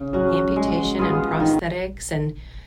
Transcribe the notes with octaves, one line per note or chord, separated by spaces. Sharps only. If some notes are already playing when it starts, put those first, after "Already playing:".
Already playing: C#3
F#3 C#4 F#4
G#3
B3 F4 G#4
D#3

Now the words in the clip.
amputation and prosthetics and